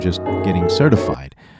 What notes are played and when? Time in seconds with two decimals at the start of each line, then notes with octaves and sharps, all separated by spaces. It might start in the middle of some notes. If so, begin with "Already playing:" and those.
Already playing: F#2 D#3 F#3 A3 D#5
0.26 F#2 D#3 F#3 A3 G#4
0.61 A4
0.96 D#3 F#3 A3 C#5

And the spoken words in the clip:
just getting certified.